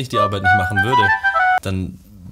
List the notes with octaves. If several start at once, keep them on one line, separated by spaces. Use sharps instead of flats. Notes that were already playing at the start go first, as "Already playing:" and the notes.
D5
F#5
G5
B5
G5
A5
G5
E5
F#5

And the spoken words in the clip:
ich die Arbeit nicht machen würde, dann